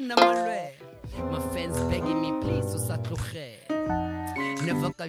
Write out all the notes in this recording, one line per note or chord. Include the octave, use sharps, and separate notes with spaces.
F3 F4
E2 C4
E2 B2
C4 D#4
G2 B2
A#2
D#4
F2 F#5 A5
C#3 C6 B6 C#7
G2 D3 B3 D4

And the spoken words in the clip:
nna malwele. My fans begging me please o sa tlogela never ka